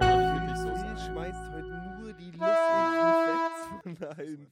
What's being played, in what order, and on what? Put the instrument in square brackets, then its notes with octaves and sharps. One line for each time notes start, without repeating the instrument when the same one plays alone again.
[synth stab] A1 F#4 F#5 F#6
[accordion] E4